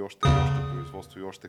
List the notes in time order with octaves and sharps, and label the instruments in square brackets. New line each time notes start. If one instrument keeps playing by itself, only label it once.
[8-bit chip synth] E2 C#3 D#6